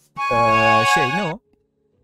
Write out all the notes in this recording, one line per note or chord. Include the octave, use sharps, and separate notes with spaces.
G#5 C#6
C#5 F#5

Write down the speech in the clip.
Ee, şey ne o?